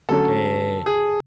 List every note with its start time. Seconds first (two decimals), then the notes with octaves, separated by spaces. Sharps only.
0.09 D3 F#3 A3 C#4 A4
0.86 G#4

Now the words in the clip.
que